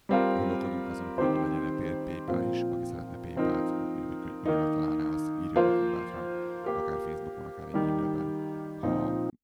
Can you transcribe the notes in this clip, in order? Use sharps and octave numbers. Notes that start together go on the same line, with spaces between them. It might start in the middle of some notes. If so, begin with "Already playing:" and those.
G3 C4 F4 A#4
D#3 C4 G4 C5
A#2 F3 C4 F4 A#4
F3 C4 D#4 A#4
D#3 A#3 D#4
F3 A#3 F4 C5
A#3 G4 A#4
D#3 G3 A#3 G4
A#2 F3 C4 D#4